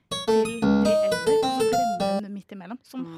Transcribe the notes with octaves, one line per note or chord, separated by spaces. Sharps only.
C#5
A3
D#6
C#2
D#4
B4
A4
C4
A4
F5
G3